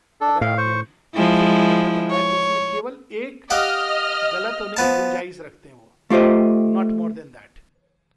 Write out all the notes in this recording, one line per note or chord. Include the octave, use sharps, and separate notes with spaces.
D4 A4
A2 F5
C5 C#6
F3 G#3 E4
C#5
G4 D#5 F5 F#5 F6
F3 B3 A5
A3 F4 G4 C5 D#5